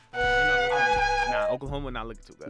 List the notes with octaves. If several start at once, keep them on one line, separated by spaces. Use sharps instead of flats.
B4 F#5
G#5
G#5
D#5